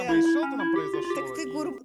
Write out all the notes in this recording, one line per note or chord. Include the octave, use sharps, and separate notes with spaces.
E4
E4
C#4
E4
G4
F4
F4
G4